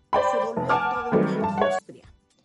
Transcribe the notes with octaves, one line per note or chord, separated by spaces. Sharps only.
C5 D5 G5 B5
F1
F#5 G#5 A5 D6 F6
D#3 F#3 G3 A3 C4 B4
G2 A5
C#5 E5 F#5